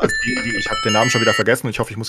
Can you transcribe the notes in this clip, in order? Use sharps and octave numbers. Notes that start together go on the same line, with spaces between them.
A6
C#7
A6
E6
F7
B6
A#6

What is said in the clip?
Also die, die, ich habe den Namen schon wieder vergessen und ich hoffe, ich muss